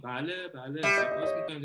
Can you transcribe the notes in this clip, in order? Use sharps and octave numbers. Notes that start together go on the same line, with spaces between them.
G3 E5
D#5
D#5
D#5
C#5